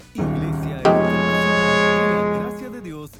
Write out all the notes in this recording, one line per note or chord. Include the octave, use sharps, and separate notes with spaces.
D#1 G#1 C#2
F1 B2 D#3 F3 G#3 A3 G4 C#5